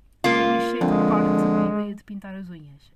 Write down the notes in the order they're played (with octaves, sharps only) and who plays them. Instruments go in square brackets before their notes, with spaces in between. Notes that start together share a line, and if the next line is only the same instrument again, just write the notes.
[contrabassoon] C#2 [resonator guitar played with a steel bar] A#3 F4
[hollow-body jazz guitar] F2 [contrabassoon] D3 [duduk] G#3